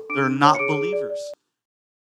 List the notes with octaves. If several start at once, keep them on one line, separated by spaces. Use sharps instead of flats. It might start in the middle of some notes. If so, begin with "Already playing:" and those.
Already playing: A4
D4 D6 D7
D4
C#5
C#7
G#4 D6 D7
G#4
D5
D5